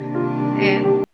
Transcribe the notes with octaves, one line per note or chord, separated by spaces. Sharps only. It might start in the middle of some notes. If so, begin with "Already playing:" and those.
Already playing: C3 D#3 G3 A#3 D4
F4
G4
G4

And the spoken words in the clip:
eh,